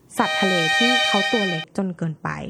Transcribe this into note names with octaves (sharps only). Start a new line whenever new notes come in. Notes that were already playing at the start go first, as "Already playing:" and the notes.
D#5 G5